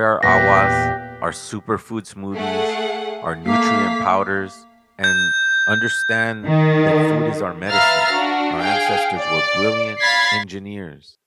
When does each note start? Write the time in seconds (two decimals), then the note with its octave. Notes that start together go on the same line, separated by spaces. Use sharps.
0.23 E2 A#2 G4 B4 A#6
2.35 A3 G#4 F#5
3.45 A3 A#3 F5 B6
5.04 G6
6.45 D#3
7.69 B4 E5 F5 A#5 F6 A6
8.14 D4 F#4
8.59 G#4 F5 G5
9.19 D5
10.01 F5 B5 G#6 A6 B6 C7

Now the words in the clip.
our awas, our superfood smoothies, our nutrient powders, and understand that food is our medicine. Our ancestors were brilliant engineers